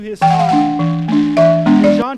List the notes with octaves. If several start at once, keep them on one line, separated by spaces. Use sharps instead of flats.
E3 G5
F#5
F5
A3 D4 F#5
E3
A3 D4
E3 E5
G#3 B3 D4
D5